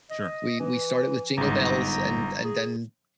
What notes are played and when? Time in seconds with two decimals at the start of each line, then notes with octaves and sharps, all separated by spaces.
0.11 D#5
0.60 E3
1.38 G1 G#2 A#5
2.44 G#4